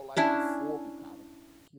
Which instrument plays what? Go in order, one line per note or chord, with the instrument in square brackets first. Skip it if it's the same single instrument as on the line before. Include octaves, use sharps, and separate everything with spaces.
[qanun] C#4 D4 E4